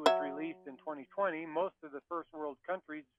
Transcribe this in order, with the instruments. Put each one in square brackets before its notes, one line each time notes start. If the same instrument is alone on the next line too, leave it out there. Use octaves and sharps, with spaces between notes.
[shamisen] F#3 E5